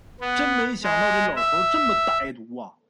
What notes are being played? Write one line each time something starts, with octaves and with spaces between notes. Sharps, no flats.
B3
G#3
E5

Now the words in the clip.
真没想到这老头这么歹毒啊！